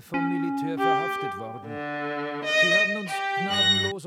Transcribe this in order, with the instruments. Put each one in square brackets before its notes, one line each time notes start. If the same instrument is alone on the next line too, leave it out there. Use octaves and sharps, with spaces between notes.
[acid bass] C#4
[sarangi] G4
[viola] D3
D#5
[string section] G4
G2 F#6 A#6